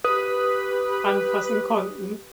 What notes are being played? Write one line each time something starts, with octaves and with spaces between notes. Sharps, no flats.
G4 B4 D#6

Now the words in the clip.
anfassen konnten,